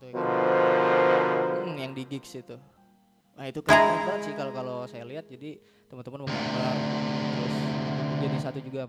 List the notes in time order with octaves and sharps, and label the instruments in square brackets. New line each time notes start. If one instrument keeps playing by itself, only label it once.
[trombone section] B2 D3 F3 A#4 C5
[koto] G#3 E4 G#4 A#5
[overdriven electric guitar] D2 C3